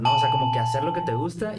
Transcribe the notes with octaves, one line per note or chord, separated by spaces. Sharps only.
G#5 A5 F#7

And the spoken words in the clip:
¿no? O sea, como que hacer lo que te gusta